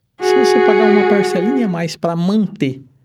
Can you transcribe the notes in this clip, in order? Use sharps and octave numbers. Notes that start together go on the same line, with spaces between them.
F#4 G#4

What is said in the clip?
Se você pagar uma parcelinha a mais para manter